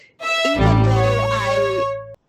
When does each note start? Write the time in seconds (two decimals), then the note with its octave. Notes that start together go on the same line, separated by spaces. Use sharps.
0.25 E5
0.59 A1 G3
0.97 C#5